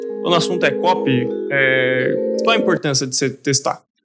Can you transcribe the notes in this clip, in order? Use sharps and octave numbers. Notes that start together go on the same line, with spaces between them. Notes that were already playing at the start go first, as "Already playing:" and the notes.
Already playing: C4 G#4 A#4
G#3
C4 G#4 A#4
C4
G#3 A4 B4
G#3
E4 G#4 A#4
E4
F#4 G#4
F#4
G4 A4
C#4
A4 B4
F#4
B4
A3 A#4 C5
A3
C#4 C5 D5
A3